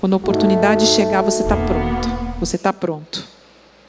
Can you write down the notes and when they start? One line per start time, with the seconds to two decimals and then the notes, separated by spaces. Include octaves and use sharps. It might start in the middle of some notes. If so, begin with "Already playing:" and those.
0.24 G2 A3 D#4 F#4
1.44 E1 A#3 B3 C#4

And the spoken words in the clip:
Quando a oportunidade chegar, você está pronta. Você está pronto.